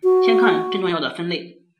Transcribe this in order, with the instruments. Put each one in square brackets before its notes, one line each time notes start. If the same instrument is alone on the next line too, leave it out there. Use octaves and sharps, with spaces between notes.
[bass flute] F#4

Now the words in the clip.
先看镇痛药的分类。